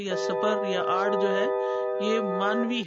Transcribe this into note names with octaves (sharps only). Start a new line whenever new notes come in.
G4 B4 D#5 A5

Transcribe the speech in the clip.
یا سپر یا آڑ جو ہے، یہ مانوی